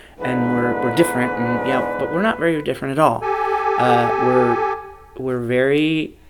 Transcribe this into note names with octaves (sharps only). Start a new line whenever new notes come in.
E2 G#2 D3 B4
G4 A4 G#5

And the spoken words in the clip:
and we're we're different and yeah but we're not very different at all. Uh, we're we're very